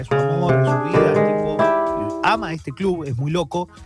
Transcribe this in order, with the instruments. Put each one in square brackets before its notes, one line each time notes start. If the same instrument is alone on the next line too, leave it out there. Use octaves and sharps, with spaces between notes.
[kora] C#3
C3
D4 G#4
G2 D3 D#3 D5
G#3
E4 G4 D5 E5